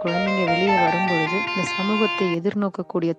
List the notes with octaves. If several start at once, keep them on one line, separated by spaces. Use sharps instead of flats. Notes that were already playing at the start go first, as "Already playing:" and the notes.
Already playing: D#5
A#4
F5
D#5
C5
A#4 F5
A4 A5
G5
G4
G4
F4
F4
F4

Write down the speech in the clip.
குழந்தைங்க வெளியே வரும் பொழுது இந்த சமூகத்தை எதிர்நோக்கக்கூடிய